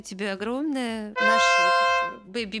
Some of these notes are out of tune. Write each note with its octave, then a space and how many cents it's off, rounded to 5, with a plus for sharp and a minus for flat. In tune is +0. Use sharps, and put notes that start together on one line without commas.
C5 +0 F5 -20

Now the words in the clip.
тебе огромное. Наш этот бэби